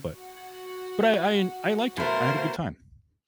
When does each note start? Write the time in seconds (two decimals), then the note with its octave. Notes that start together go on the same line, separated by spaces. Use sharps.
0.13 F#4 F#5
1.97 B2 A3 A#4 C5 F5 F#5